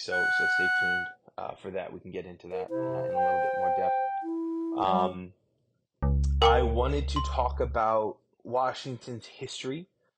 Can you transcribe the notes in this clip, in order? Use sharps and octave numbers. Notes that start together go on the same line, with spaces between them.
F#5
A#4
C3 E4 C5
G5
E4
F#3 G3
C#2
A#4 G5 D6
C6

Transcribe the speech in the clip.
So so stay tuned uh, for that. We can get into that uh, in a little bit more depth. Um, I wanted to talk about Washington's history